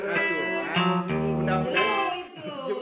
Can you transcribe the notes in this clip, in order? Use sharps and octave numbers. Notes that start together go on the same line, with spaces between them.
E4
F3 F#3
D#2
E4 C5